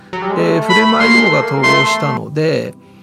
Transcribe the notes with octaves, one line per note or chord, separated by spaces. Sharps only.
F#3
G3
G#3
A3
B5
A#3 C6
G#3
A3
A#3
A3 C6